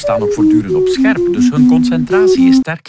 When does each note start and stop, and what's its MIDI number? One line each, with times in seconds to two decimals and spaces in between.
0.04 0.20 74
0.20 0.34 68
0.37 0.58 63
0.69 0.93 66
0.97 1.11 60
1.16 1.35 65
1.36 1.48 59
1.56 2.03 59
2.10 2.36 66
2.37 2.59 60